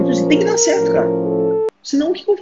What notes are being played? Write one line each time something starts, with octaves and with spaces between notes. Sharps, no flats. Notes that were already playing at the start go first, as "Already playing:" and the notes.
Already playing: A#2 F3 C#4
A#4
A2 F3 C#4
A4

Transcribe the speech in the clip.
Então, assim, tem que dar certo, cara. Senão,